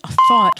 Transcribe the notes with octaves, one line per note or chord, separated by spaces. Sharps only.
C6